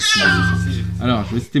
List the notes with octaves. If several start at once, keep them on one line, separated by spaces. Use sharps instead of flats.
D#2 G#2 F3 G6